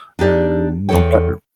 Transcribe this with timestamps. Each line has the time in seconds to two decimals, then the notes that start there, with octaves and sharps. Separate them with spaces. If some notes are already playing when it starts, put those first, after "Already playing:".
0.19 D4 D#4 G4 D5
0.89 E2 G2 A4 C#5 G5